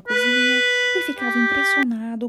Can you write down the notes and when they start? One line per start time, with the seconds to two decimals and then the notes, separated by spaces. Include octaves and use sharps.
0.08 B4
1.18 G4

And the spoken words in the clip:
cozinha e ficava impressionado